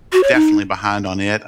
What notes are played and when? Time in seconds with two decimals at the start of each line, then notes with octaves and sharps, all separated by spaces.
0.12 F#4
0.23 C#5
0.35 D#4